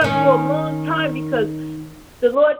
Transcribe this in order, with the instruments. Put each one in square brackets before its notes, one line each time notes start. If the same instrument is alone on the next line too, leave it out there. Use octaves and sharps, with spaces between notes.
[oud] D#3 C#4